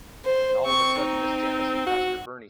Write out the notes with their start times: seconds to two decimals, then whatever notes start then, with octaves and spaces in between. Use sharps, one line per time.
0.25 C5
0.65 C4 C#6
0.98 D#4
1.86 F#4